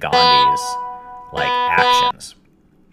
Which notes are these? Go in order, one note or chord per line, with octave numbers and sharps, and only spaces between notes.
B3
B3
B3